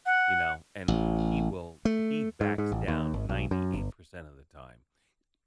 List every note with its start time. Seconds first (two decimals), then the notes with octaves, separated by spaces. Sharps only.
0.05 F#5
0.88 A1
1.85 A3
2.41 G#2
2.58 G#2
2.72 A1
2.88 D#2
3.14 G#1
3.29 B1
3.51 F#2
3.74 G1